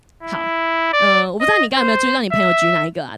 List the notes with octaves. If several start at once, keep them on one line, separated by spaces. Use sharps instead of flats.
E4
D5
D#5
C5
E5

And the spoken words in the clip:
好，呃，我不知道你刚刚有没有注意到你朋友举哪一个啊？